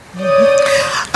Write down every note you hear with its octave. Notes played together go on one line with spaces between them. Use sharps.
C#5 D5 D#6 G6